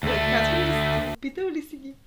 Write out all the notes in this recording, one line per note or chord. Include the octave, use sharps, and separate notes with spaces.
D2 A3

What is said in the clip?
а, Казвали ли са ти го? Питал ли си ги?